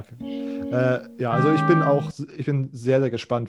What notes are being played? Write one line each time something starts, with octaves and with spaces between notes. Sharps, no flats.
A#3 C#4
D#3 G#3 C#4 G4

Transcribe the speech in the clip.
Okay. Äh, ja, also ich bin auch, ich bin sehr, sehr gespannt.